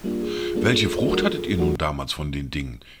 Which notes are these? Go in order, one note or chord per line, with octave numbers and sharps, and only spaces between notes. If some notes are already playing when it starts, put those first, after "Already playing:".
G3 A#3 D4 F4
G#4
F4
G3 A#3 D4 A4
F#3 A3 D4 F#4 A#4
F#3 A3 D4 F#4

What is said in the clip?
Welche Frucht hattet ihr nun damals von den Dingen,